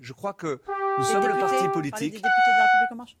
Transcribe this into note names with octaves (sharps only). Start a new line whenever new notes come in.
G4
F#5